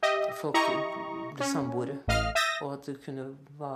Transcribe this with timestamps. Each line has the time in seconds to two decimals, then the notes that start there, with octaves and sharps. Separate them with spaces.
0.02 G4 D#5 E5
0.54 E4 G4 D#5 A#5 C#6
1.40 C#4
2.08 A1 A2 D#5 F5 F6
2.35 E5 D#6 E6 G6 A6 A#6